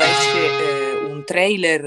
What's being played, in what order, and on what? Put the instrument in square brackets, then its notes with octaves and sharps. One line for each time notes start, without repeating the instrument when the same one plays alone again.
[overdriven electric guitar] G#4 F5